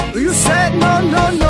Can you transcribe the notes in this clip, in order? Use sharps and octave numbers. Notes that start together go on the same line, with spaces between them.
G#2 C#3 E3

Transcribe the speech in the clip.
You said no, no, no.